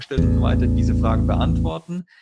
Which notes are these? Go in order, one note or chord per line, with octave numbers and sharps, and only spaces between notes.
A1 E2